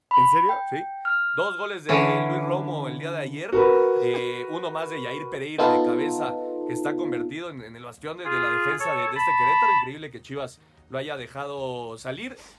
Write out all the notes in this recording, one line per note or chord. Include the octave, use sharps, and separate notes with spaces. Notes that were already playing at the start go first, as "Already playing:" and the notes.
B5
G5
F6
D3 E3 C#4
F#4 A#4 B4
B3 D#4 F4 A4
F4 G#4
A4 C#5
A5 B5